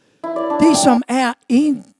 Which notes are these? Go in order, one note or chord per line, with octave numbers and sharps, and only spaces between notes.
E4
D5
D4
G5